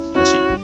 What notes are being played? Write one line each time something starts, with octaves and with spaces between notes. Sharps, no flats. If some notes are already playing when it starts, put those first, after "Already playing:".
Already playing: C#4 E4
C#4 E4 F#4